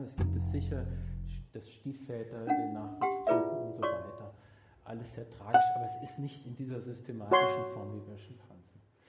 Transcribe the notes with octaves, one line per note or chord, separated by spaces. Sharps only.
F1 D#4
C#4 D4 F#5
G4 F#5 C6
E4 F4 G#4 B4 D5 E5
F#4 C#5 D5 C6 C#6
F#5
F#4 C#5 C6